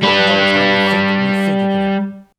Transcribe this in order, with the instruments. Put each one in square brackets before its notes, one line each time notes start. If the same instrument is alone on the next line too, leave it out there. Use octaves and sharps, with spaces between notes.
[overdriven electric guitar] G3 B4